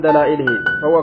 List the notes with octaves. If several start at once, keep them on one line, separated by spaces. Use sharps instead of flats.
A5
F#6
F#6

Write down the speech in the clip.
دلائله فهو